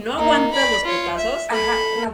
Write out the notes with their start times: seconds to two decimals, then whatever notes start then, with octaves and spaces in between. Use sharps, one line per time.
0.18 A#3 D#4
0.53 D5 B5
0.85 F4 C#5
1.18 E5
1.49 A4 B5